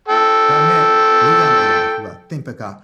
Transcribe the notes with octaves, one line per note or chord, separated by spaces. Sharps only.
A4 G5